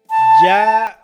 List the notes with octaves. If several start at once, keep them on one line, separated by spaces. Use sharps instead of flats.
A5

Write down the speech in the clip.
ya